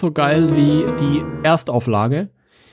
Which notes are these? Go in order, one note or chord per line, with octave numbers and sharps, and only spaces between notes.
E3
D#2 E4
C#3 D#4
D#2 B3
E3 A#3
D#2
C#3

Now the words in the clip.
so geil wie die Erstauflage.